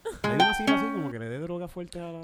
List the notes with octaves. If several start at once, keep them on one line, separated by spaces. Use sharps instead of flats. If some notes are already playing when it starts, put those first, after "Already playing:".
G#3
G5
C#4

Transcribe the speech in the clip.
No hay un asilo así, como que le dé droga fuerte a la...